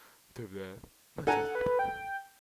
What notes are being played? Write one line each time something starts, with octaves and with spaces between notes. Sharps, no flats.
A4 F#5 G#5 A#5
B4
G5